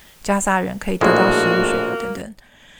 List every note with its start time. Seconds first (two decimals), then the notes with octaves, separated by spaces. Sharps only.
1.01 A#1 A2 G#3 A#3 F#4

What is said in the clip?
加沙人可以得到食物、水等等。